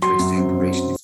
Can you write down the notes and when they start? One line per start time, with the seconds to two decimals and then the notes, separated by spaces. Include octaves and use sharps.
0.02 F#3 C6
0.19 F#2
0.37 C4
0.54 C4
0.73 C4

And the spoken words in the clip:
to extend probation if